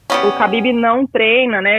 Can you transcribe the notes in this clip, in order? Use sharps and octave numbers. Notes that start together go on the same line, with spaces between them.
G3 B3 C#4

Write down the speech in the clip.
o Khabib não treina, né?